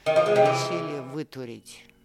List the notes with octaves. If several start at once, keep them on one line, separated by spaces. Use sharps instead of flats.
D#3
F3
G#3
C3
E3